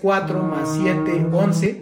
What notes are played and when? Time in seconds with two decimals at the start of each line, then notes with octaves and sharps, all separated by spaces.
0.24 D#3
1.16 E3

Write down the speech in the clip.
4, más 7, 11,